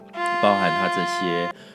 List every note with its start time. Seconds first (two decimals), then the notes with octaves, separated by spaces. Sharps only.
0.15 F4